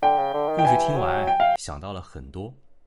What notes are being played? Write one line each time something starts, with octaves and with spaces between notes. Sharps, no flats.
D3 G5
C#3
D3
D#3
G5
E3 G#5
F#3
G5
F5